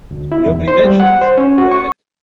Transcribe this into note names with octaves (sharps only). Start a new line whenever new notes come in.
D2
E4
E2
C5
G3
F#5
C5
C#4
F#4
C#6